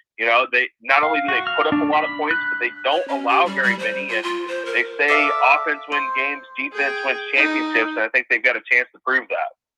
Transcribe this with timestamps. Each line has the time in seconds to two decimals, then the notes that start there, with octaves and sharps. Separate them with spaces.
1.03 F5
1.28 F#4
1.47 F6
1.72 D4
1.93 B5
2.31 F#6
2.93 C#5
3.08 C#4
3.29 G4
3.46 G3
3.63 G3
3.79 C5
4.10 F4
4.23 F4
4.48 C5
4.66 A#4
5.08 A4 D5 E5 F5
5.92 C5
6.72 G#4 G5
7.36 D#4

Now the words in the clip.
you know, they not only do they put up a lot of points, but they don't allow very many. And they say offense wins games, defense wins championships. And I think they've got a chance to prove that.